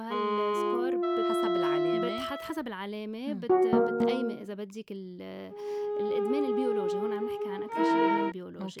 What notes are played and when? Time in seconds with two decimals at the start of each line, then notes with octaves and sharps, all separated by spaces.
0.11 G#3
0.57 F4
1.03 E5
3.50 F#4
3.73 A#3
4.00 A#3
5.53 G#4
7.71 E4 A#4